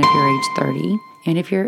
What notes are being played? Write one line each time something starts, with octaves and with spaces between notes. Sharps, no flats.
C6